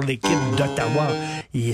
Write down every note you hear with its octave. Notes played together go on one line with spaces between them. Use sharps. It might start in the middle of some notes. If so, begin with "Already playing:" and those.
G2
C3
C#3
D#3
D#3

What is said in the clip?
l'équipe d'Ottawa. Et